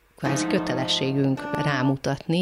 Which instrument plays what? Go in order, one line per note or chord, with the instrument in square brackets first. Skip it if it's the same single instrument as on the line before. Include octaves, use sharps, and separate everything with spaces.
[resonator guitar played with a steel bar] G#2 F3 A3 D#4
D4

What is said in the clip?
kvázi kötelességünk rámutatni